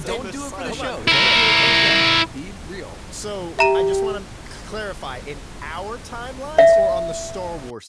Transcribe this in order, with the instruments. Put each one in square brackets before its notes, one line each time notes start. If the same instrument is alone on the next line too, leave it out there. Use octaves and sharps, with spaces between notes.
[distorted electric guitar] E4 A#4
[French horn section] G4 [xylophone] E5 A#5 D#7
[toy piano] E5